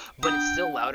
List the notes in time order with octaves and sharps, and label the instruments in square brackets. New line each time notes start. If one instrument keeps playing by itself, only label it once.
[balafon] D4 [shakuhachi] F#5 [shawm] G5 [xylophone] D#6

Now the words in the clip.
but it's still loud